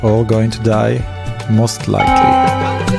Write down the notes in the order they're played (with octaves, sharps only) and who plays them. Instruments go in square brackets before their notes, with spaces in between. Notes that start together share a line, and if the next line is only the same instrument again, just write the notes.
[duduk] C4 [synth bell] G5 G#5 C#7